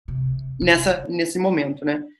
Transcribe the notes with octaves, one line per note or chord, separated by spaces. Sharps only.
C3
C#3